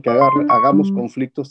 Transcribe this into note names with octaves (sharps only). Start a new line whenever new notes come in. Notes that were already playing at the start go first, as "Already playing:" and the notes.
D5
C6
D4
C#6
G3